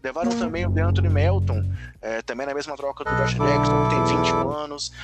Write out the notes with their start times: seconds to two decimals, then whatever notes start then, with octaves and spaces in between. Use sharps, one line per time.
0.22 A#3
0.53 F#1
3.06 B1 A4 B4 D#5
3.40 D3 E4 A4 D6
3.94 E2